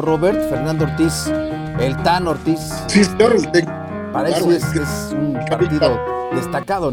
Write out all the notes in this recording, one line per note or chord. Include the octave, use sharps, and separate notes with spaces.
A#3
D#4
D#3
D#2
A#3
D#4
D#3
D#2
F#3
A#3
D#3
F#2
F#3
A#3
D#3
F#2
G#3
D#4
D#3
D#2
G#3
D#4
D#3
D#2
B3
F#4
F3